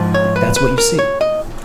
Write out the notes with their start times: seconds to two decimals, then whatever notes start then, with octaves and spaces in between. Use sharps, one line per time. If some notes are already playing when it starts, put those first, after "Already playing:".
Already playing: G#2 F3
0.14 C#5
0.36 B4
0.56 B4
0.78 A#4
0.99 C#5
1.21 D#5